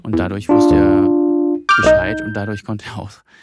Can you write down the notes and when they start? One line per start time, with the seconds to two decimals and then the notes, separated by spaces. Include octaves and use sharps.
0.13 E2
0.49 D4 F4
0.70 D#2
1.69 D6 F6 G6
1.83 B1 D#4